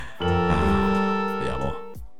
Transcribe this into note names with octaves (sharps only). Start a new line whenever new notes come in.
F2 A4 A#4 F6 F#7
G3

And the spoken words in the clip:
あいや、も